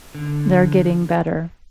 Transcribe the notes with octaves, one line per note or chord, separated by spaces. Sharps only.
D3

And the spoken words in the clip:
they're getting better.